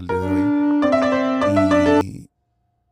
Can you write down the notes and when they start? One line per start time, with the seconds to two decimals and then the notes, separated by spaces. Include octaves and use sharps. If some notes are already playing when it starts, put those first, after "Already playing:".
0.09 A#4
0.24 D4
0.82 C4 D5
0.92 E5
1.02 D5
1.12 C5
1.41 D4 D5
1.56 E5
1.71 D5
1.86 A4